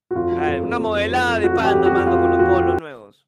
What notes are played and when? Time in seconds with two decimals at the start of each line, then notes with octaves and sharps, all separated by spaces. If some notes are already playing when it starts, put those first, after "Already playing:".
0.11 F#4
0.15 F2 F4
0.32 F3
0.48 F2
0.63 F2
0.79 F2
0.96 F2
1.11 F3
1.28 F2
1.44 F3 F#4
1.59 F2
1.65 G4
1.75 F2
1.86 F#4
1.91 F2
2.07 F3 F4
2.23 F3
2.39 F2 F#4
2.55 F3